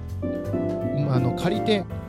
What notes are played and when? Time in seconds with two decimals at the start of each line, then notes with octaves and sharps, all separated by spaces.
0.22 G2 F3 C4 D5
0.53 G2 F3 C4 E5
0.84 G2 F3 C4
1.14 G2 F3 C4 F5
1.46 G3 D4 F4